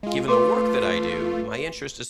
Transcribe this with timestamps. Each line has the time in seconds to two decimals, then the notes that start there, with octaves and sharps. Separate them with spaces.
0.03 G#3 F4
0.28 A3 F4 B4 C6 D6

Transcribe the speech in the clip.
Given the work that I do, my interest is